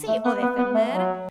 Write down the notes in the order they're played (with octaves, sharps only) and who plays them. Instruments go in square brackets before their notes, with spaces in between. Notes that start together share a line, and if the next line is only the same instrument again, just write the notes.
[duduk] A3
B3
B3
B3
A3
F#3